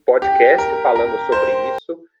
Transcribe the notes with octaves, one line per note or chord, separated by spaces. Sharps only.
G4
A#4
A#4
C5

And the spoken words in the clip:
podcast falando sobre isso,